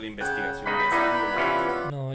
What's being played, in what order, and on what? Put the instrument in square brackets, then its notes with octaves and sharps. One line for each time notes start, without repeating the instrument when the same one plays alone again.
[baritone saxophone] C#3 [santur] F#5 G5
[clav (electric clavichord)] C#3 D#4 [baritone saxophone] B3 [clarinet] B5
[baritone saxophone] B3 [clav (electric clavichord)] D#4 [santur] E4 D5 F#5
[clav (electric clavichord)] C3 E3 C#4 [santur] F4
[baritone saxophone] B3